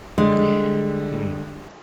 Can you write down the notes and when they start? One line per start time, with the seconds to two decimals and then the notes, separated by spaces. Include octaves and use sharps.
0.18 D3 G3 G#3